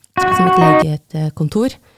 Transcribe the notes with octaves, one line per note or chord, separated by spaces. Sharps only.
F#4
F#4
F#4
D#4